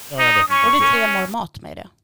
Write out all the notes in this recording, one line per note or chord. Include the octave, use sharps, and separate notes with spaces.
D#4 D#6
D#6
C#4 C#6
C#4